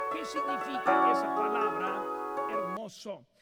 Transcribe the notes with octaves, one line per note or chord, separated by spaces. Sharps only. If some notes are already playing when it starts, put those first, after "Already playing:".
Already playing: F#4 A4 B4 C#5
E5
C#5
F#5
E5
F#5
F#3 C#4 E4 D5
C#5
G#4
G#4
B4
C#5
C#5